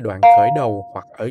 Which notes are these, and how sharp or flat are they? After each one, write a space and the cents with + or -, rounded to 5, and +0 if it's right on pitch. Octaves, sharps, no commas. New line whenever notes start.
F5 +0 A#5 +0